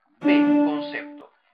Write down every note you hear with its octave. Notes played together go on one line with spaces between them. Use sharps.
D4